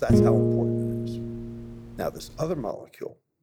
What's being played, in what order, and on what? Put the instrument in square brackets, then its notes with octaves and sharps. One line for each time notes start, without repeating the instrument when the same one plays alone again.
[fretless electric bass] A#2 G#3